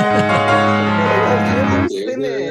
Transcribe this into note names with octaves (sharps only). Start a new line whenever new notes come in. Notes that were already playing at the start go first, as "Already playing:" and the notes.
Already playing: G#3 D#5 F#5
G#2
G#3 C#5 F5
G#2 C#5 F5
G#3
F3
G#3 B4 D#5
G#2
F#2
F#2